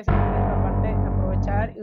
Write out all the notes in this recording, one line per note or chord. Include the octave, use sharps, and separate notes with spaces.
F#1 G2